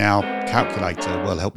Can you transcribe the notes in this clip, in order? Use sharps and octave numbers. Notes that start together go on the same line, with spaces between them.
G#3 B3 C4
F3 G3 C#4 D#4
F#2 A3 D4 C#5 A#5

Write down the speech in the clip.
our calculator, we'll help